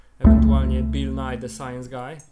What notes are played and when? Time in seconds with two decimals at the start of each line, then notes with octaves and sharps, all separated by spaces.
0.24 C#2 A3